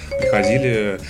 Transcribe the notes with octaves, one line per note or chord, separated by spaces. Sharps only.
C#5
C5
F#5
C#5